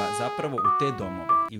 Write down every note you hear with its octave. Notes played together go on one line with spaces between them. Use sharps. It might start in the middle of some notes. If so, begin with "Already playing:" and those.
Already playing: G#4
D#6
F#4 D6
E4
D6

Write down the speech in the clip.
zapravo u te domove i